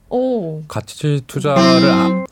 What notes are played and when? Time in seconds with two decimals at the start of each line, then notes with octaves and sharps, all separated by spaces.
1.56 F#3 C4 E4